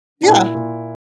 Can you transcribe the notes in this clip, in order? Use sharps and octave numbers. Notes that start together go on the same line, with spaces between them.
D4
A#2 E4
A#2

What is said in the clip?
yeah,